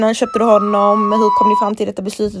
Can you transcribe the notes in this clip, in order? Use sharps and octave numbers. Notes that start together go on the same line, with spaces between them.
E6
D#6
C#6
D#6
C#6
B5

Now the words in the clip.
När köpte du honom? Hur kom ni fram till detta beslutet?